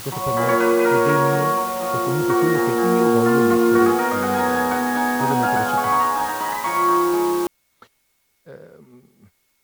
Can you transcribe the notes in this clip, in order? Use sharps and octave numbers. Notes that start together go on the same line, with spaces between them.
F#3 B5
A#2 B5
C#5
A#3 B4
B4
F#3 A#4
F#3 A#4
F#3
F#3
F3
F3
A#3 F#4
A#2
A#2
A#2
A#3 F4
F3 F4
B2 F#4
G#4
D#4 A#4
D#5
G#3 F#5
G#5 A#5
B2
G#5
B2 F#5
D#4 G#5
D#4 G#5
F#5
G#3 F5
F#5
G#3 G#5
C#6
B5
D#4
A#5
D#4 G#5
A#5
D#4 B5
B5
F3 C#6
D#4
G#3